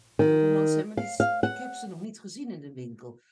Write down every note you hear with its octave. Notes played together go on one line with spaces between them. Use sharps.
D#3
F5
F5
F#5